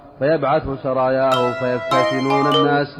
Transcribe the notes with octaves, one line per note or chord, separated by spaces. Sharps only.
E5 B5 E6 F6 G7
E4 D#5 F5 G#5 C6 E6 D7
D#5 G#5 B5 D6
C#4 A#4 F#7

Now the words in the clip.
فيبعث سراياه فيفتتنون الناس.